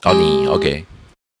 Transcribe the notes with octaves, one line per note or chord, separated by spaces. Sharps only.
G#3 G4